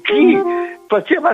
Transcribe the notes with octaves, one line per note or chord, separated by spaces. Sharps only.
G#4
B3
G4
F4